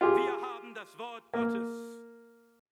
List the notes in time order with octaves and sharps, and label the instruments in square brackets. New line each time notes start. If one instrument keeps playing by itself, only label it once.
[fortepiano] F4 G4 G#4
A#3